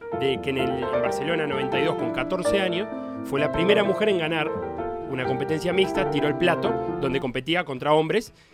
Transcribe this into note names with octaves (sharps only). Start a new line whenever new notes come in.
A#4
E2 F4 A4
E2
D2 F4 A4
G4 A#4
A3 A4 C5
A#4 D5
G3 G4 A#4
A#3
C2 A4
G4
F3 F4 A4
D4 E4
D4
A2 A#4 D5
A3
C4
A2
C3 C5 E5
A4 C5
F3
A#4 D5
F3 C5 E5
A2
E3
A#4
A4 C5
E2
G4 A#4
A#3 F4 A4
E3
C2 G4 A#4
C2
D2 G4 A#4
E4 G4
D3 F4 A4
G4 A#4
C3 E4 G4
C3
C5
A#4
D2 F4 A4
F3